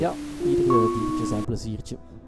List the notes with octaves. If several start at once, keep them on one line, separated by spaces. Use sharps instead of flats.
D4
F4
B3 C#6
D#4